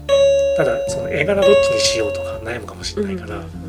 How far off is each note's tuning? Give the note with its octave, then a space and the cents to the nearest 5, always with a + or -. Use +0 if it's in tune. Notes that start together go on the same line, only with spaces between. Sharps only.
C#5 -5
C#5 -10